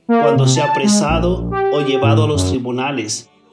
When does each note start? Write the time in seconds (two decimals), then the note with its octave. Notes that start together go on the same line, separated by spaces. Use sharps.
0.09 A#3
0.35 C3
0.55 A5
0.83 G#3
1.08 A#1
1.51 G4
2.03 A2
2.34 F#2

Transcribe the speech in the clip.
cuando sea apresado o llevado a los tribunales,